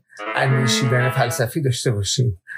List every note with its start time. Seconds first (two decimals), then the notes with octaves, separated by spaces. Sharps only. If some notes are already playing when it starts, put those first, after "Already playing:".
0.20 G#2
0.26 A2
0.35 C3
0.43 C#3
0.50 D#3 A3
0.83 C#3
0.91 D#3
1.00 E3
1.15 E3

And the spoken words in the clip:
اندیشیدن فلسفی داشته باشیم.